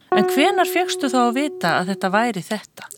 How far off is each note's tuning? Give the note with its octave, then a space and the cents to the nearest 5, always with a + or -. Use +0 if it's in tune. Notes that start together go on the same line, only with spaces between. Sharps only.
F#4 -15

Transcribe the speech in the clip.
En hvenar fegstu þá að vita að þetta væri þetta?